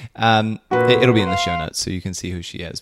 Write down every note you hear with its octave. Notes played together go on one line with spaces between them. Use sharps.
A#2 F#4 B4
F5 C6